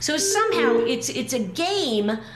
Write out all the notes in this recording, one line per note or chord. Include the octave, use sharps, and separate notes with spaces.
G4
A4
A#4
A#3 D4 F4 A#4
A4
A#4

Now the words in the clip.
so somehow it's it's a game